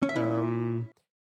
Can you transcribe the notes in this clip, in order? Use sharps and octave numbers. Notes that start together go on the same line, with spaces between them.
C#4
E5
E4